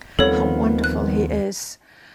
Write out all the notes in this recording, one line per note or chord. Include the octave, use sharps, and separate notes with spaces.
D#2 D#3 F3 G3 B3 C4 A4 C#5
F#6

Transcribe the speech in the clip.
how wonderful He is.